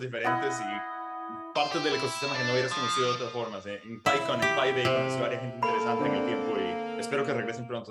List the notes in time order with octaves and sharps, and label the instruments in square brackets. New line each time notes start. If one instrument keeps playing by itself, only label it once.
[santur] E4 D#5 F#5
[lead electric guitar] C5
G4
E4
D4
F3
[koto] E4
G4
C3
[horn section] A#3 [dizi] A4 [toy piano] B5
[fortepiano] D3 C4 D4